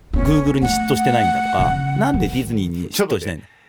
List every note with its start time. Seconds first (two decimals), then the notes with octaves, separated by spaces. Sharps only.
0.13 B3 C#4
0.62 A3 F#5
1.59 C#3
2.14 D#3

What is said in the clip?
Google に嫉妬してないんだとかなんでディズニーに嫉妬してないんだ？